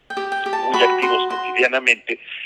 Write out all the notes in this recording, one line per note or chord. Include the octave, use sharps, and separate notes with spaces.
G5
G4
G5
G4
A5
F#4 B5
F#4 C6
F#4 C6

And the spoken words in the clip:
muy activos cotidianamente